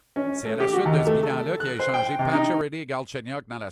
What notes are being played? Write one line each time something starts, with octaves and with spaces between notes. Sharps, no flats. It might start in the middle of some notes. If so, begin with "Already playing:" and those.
C#4
A3
G4
F#4
D#2
A3
A4
F#6
C5
G5
C3
D#4